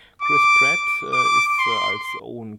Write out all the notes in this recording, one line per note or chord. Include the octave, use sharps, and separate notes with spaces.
D6
D6
C6